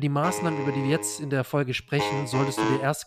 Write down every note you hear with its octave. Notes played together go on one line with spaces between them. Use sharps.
G#2
G#2
G#2
A2